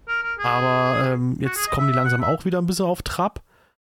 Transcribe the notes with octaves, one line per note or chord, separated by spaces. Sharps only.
A#4
A#4
G#4
F#4
G#4
D#5
E5
E5
F#5
E5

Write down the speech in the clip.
Aber ähm, jetzt kommen die langsam auch wieder ein bisschen auf Trab.